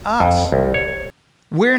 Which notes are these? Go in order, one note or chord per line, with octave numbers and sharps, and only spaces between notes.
F2
C2
C#5